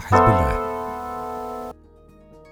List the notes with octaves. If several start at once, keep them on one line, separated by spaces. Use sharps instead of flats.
B3 A4 C5 E5